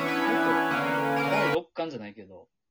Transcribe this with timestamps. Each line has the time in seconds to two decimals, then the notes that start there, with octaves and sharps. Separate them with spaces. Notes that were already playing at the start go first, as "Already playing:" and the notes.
Already playing: E3 B3 C#4 D4 E4 C#5 E5
0.08 B4
0.24 E3 B3 D4
0.71 D3 A#3 C#4
1.16 D3 A#3 C#4 A#4
1.32 B4